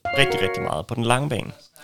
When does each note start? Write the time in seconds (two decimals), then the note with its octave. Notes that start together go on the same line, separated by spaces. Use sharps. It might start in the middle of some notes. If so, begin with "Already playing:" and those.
0.05 F5
0.14 C#5
0.22 F#4
0.30 A#4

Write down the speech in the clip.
rigtig, rigtig meget på den lange bane.